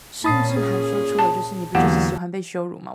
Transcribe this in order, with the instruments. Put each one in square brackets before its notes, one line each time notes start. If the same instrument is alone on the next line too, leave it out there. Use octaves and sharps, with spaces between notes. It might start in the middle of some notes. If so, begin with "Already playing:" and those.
[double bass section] A#2 C#4 [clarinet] A5 [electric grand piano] B5 D#6 C7
[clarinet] G#4
[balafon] A5
[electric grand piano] E2 G4 E7 [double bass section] D3 F#3 [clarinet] A#3 [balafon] F#5